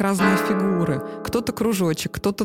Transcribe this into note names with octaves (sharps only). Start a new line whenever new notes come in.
F3 G#3 A3 D4 E4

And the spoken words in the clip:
разные фигуры. Кто-то кружочек, кто-то